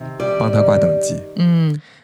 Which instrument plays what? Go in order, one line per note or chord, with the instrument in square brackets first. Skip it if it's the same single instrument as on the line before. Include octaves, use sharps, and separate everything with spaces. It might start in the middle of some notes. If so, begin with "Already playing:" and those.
Already playing: [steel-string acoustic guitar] C3 D#3
G3 D5
D#3